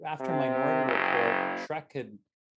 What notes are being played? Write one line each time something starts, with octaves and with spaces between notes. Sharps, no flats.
C3
F#1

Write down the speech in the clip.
After Minority Report, Shrek had